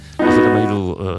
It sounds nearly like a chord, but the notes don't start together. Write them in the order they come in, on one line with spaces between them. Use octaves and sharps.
D#4 B3 F#4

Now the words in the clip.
ez duk amairu